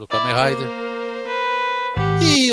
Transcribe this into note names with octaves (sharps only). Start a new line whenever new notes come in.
E4 D5
A#3 A#4 C5
B4
G#1 G4 F#5